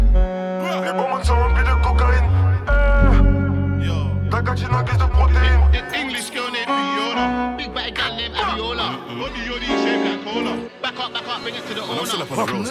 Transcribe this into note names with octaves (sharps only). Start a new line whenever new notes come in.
F#3
A#4
F#1 F#2 G3 C#4
C#4
B3
G3 A3 C#4 D#4 F4 F#4
D2 A#3